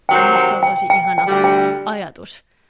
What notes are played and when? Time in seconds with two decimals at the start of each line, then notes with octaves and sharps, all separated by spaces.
0.09 C3 D#3 F#3 C4 D#4 G5
0.36 G5
0.63 G5
0.90 G5
1.18 G5
1.27 D2 D3 G3
1.44 G5